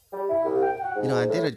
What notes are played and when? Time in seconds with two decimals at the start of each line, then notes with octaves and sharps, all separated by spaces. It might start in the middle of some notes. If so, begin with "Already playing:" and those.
0.12 G3
0.28 E4
0.43 C2
0.61 G5
0.82 F#5
0.95 G#2
1.29 A2